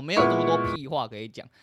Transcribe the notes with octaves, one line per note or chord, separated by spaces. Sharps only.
A#2 G#3 B3 E4 C#6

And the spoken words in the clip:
没有这么多屁话可以讲，